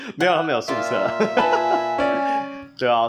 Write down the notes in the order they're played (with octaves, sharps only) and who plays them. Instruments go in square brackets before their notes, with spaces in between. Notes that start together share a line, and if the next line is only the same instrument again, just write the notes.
[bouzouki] F#5
[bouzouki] A#2 F4 [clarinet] E5
[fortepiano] B4 A5 B5 [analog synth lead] G#5
[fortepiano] C#4 D5